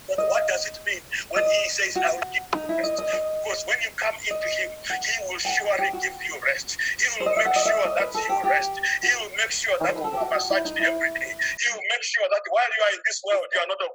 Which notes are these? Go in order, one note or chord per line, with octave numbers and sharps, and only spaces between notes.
D#5
D#5
F#4
D#4
E4
D#5
D#5
D#5
D#5
F#5
G5
F#5
G4
F#4
C5
D#5
E5
F#5
D#5
E5
D#5
B4
A4
G4
G4
F#4
C5
B4
A4
G4
F#4
F#4
E4
D#4
E4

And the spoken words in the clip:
what does it mean when he says, I will give you rest? Because when you come into him, he will surely give you rest. He will make sure that you rest. He will make sure that you are massaged every day. He will make sure that while you are in this world, you are not of